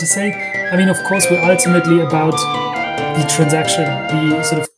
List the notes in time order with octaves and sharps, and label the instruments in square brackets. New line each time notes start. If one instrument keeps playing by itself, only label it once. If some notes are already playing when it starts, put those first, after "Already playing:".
Already playing: [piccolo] B6
[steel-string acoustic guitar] G3
[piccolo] D7
[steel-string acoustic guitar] G3
[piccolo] C7
[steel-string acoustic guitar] G3 [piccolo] B6
[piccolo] G#6
[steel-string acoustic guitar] D3 [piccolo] G6
[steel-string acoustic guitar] B3
[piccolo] D#7
[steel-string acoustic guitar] F3 [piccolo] D7
[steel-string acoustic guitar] B3
[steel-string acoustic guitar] F3 [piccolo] F6
[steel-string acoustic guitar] B3 [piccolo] D#6
[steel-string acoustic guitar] D3
[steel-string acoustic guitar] B3 [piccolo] D6
[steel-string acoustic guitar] B3 [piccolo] B5
[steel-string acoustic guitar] D#2 [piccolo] F5
[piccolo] G5
[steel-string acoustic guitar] D3
[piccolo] F5
[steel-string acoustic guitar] D3
[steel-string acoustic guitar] G3 [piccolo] F5
[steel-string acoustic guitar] G3
D#2
D3
D#3